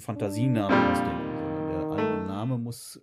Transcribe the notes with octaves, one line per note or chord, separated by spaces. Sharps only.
D4
F2 A#2 G3
D#3
A3